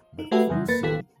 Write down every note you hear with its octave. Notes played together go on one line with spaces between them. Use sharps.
D#4
A3 F#4 G4 A4 B4 E5
F2 C#3 E3 G3
A#3 B4 A6
A1 D#3 F4 G4 A4 B6